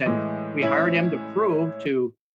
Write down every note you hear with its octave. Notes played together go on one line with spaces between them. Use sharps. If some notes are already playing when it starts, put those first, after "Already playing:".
A2 E3 G#3
C#4 E4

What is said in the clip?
And we hired him to prove to